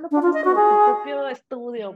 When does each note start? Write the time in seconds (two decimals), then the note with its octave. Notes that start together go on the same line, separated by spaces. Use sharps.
0.11 D4
0.22 F4
0.34 D#5
0.45 F#4
0.56 G#4